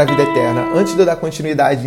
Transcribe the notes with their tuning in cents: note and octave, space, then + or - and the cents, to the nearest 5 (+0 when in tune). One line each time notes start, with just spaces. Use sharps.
E4 +5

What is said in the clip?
a vida eterna? Antes de eu dar continuidade